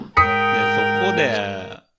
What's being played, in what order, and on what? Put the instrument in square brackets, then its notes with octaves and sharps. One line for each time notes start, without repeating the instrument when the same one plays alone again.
[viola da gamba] G#2 A#4 [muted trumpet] G5 [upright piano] D#6 B6 C#7